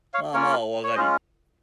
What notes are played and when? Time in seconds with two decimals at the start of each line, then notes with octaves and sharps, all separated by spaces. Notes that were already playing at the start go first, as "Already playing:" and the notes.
0.14 C#5 F5
0.34 A#3 C#4 F4 A#4 C#5
0.84 C#5
0.95 G#3 C#4 F4 C5 D#5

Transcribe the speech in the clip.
まあまあ、お上がり。